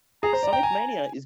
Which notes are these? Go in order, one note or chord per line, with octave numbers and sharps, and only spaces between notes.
G#4 A#5
C5
D5
G5
G#5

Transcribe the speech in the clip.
Sonic Mania is